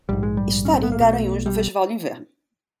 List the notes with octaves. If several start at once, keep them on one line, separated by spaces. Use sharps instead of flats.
A#1 G#2 G3
G#3
G3
C#4
C4
B3
A#3
B1 B2 A3
G3